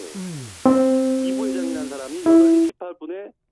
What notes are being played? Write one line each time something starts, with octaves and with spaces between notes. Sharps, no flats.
C4
E4